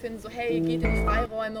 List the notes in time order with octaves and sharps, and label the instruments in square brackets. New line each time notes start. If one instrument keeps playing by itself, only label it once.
[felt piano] E3
[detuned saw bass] A1 [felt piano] A3 C#7
[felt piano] D#6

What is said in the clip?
hin, so hey, geht in die Freiräume